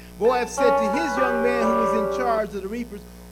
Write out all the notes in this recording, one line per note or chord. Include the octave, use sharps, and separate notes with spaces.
A5
C#4
B4
G4
G3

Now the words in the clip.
Boaz said to his young man who was in charge of the reapers,